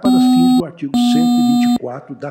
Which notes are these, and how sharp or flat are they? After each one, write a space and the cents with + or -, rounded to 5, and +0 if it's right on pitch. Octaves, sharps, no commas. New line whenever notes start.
B3 +40
B3 -35